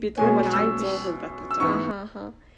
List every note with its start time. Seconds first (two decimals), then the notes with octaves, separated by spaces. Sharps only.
0.17 B2 G#3 C#4 G#5
0.53 E6
1.51 E6
1.60 G#2 E3 B3 C#6